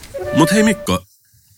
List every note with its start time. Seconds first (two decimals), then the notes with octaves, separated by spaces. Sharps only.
0.14 C#5
0.19 F#4
0.25 D5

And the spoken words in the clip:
Mutta hei Mikko,